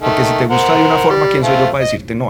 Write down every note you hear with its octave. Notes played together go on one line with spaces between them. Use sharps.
D#3 A3
A#4 C5 F#5
G3
A3 C4 F4
D#5